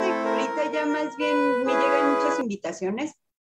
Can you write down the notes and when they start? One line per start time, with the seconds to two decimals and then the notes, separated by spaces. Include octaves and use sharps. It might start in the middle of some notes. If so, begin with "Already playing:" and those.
Already playing: A3 C4 E4
0.09 A4
0.25 A#4
0.73 A#4
0.88 A#4
1.20 B4
1.66 C#4 E4 G#4 B4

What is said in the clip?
de que ahorita ya más bien me llegan muchas invitaciones.